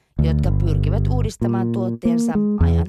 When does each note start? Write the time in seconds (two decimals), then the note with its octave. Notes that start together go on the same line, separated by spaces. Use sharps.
0.19 D2
0.44 G1
1.41 A#2
2.05 A#3
2.35 G#3
2.60 E2